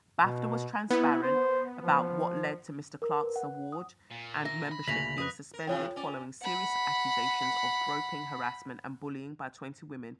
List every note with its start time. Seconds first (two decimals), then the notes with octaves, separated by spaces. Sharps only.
0.22 B2
0.91 B3 E4
1.23 C5
1.82 F3
3.02 A#4
3.23 B4
3.36 F#5
3.72 D#6
4.11 A#2
4.45 E5 A#6
4.71 B5
4.88 D2 A#2 C#3 A#6 B6 F7 F#7
5.18 F2 B4 D#6 F#6
5.54 A#4
5.67 A2 C3 F4 C#5 G5
5.96 C#4 D5
6.42 F#5 B5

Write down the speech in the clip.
BAFTA was transparent about what led to Mr. Clarke's award and membership being suspended following serious accusations of groping, harassment, and bullying by 20 women